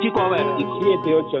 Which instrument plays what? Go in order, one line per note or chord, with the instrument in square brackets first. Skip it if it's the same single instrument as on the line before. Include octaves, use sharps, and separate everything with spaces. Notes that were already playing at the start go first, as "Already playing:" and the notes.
Already playing: [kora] G#3 G4
B2
G#3
G#3
G#3
G#3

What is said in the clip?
chico, a ver. Siete, ocho,